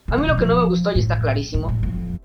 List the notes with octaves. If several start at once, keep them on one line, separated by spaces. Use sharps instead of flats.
C3
D3
B2
F3
A2
G#2
A2
F2